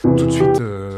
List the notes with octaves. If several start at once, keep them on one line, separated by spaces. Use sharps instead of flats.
E2 C3 E3
G4